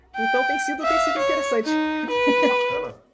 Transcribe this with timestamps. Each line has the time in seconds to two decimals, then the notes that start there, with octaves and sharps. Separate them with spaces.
0.16 G5
0.82 E5 F5
1.18 C#5
1.65 D#4
2.10 B4